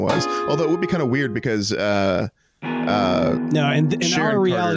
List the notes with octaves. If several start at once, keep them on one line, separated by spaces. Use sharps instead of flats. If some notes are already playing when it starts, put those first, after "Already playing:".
B3 C#4 D4 F4 G#4
D#3 E3 B3 F#4 G#4 A#4